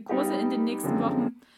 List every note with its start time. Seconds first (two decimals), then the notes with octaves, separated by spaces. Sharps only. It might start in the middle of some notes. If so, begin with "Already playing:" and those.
0.09 G3 B3 D#4 G4
0.83 F#2 D3 F3 G#3 C4